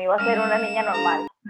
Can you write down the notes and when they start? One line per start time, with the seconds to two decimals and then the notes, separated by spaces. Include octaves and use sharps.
0.18 G3 G#3 A#3 C#4 F6 E7
0.94 D4 G4 A4 A#5